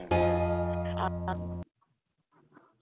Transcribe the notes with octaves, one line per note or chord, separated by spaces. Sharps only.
F2 F4 D#5 G#5